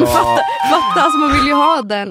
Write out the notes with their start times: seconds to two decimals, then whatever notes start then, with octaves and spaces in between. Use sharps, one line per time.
0.14 A#5
0.25 A#5
0.37 G5
0.48 A#5
0.60 G5
0.75 C6
0.91 D#6
1.52 C6